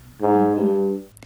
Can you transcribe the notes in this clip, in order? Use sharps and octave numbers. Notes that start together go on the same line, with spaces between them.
G#2
G2